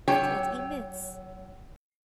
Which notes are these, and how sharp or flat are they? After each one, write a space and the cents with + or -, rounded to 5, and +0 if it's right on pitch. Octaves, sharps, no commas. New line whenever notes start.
F#3 +25 C#5 +0 G5 +0